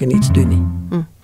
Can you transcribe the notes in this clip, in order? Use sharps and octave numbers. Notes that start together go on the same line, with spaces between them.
G#3
C3
F2
F#2
F2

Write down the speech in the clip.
en iets doen nie. Hm.